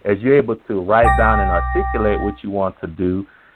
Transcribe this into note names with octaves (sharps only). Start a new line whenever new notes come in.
B1 G5 D6 A#6